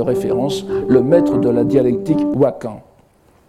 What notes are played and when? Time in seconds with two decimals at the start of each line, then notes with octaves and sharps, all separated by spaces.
0.10 G3
0.30 G3
0.50 G3
0.69 G4
0.88 G4
1.09 D4
1.29 G4
1.48 D4
1.68 G4
1.88 G3
2.07 D4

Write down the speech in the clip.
référence, le maître de la dialectique wakan.